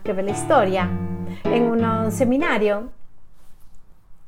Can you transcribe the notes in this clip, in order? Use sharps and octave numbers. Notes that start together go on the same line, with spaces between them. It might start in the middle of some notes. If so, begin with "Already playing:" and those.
A4
D2 A2 D3 F4 F#5
F#2 F3
E3 A3 C#4 E4 G4 G#4
G#2 F3
A4 B4 C#5 E5